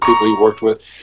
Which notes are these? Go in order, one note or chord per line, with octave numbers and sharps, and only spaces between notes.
A#5 C#6